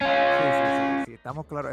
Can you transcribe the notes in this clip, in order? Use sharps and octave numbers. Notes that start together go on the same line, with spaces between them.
C#4 F4